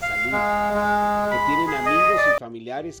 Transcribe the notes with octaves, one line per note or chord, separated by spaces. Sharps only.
F5
G#3
G#3
B5
G#4
D#5
D5